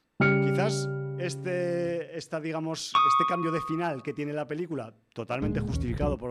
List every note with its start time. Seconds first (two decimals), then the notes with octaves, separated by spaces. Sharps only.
0.20 C#3 G3 F6 C#7
2.95 C#6 D#6
5.42 D1 E2 A#2 G#3
5.71 A#1 D#2 G3 C#4
5.86 F1 A#1
6.01 C2 F2 F#3 D4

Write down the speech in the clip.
Quizás este, esta, digamos, este cambio de final que tiene la película, totalmente justificado por